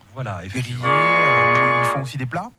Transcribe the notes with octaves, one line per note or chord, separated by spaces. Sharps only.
G#3 A#3 F4 G#4 D5 C#6